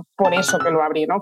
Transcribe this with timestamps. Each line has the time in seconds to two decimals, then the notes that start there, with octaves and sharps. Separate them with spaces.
0.25 A5
0.37 F6
0.48 F#6
0.60 E6